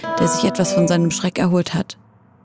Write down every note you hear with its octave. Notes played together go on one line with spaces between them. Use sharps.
E4
B3
G3